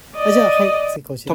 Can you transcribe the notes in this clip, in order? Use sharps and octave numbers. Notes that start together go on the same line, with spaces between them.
D5 D#5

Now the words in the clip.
あじゃあはい次こちら。